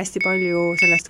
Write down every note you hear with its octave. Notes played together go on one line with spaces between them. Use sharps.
C#7
C#7 E7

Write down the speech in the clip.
hästi palju sellest,